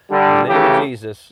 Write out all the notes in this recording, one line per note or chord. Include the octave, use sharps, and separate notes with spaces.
D3 G3
C#3 E3 A3 G4